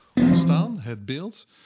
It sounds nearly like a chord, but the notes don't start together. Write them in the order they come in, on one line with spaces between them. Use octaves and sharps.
B3 F3 C4 E3